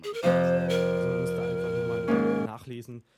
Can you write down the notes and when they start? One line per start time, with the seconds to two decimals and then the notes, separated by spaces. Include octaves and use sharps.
0.04 G#4
0.14 A#4
0.22 F2 C3 F3 C4 F4 C5
0.69 A#4
2.08 G#2 D#3 A#3 C#4